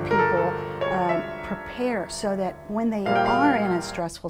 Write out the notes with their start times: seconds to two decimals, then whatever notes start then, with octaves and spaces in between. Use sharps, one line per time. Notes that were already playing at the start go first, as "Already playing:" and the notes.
Already playing: G1 G2 D3 F3
0.11 A#4
0.19 A4
0.37 A4
0.81 C#5
1.09 E5
3.06 A#1 A#2 G3 A#3 F5
3.16 G5
3.26 F5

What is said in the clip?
people uh, prepare so that when they are in a stressful